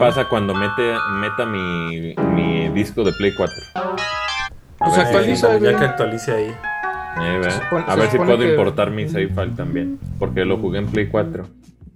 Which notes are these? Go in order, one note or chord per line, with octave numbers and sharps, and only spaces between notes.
C#6 G6 G7
A5 D6 E6 F#6
D6 D#6 F6 F#6 D#7
F6
C#3 E3 G3 G#3
F6 A6
G6 D7
F#3 G3
D#5 G#5 B5 E6 F6
G5 A5 C6 D6 G#6
G#5
F#4
F5
A4
C6
G#5
F#4
B4
G5
D5
A4
G#3
B5
E3
F#2
A#2
C#3
C#4
F1
B1
A2
C#2
A#1
G#1
E3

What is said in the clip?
pasa cuando mete, meta mi, mi disco de Play 4. A Pues ver actualiza, ándale, ya que actualice ahí. Eh, ¿verdad? Se supone- a se ver si puedo que- importar mi save file también. Porque lo jugué en Play 4.